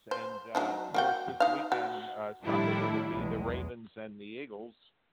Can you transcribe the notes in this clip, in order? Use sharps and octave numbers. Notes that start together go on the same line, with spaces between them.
C5
F#3 D4 D#4
A#3 F#4 G5
D#4 F5
F#4
A2 D#3 F3 G3 D4 E4
B1 E2 G#3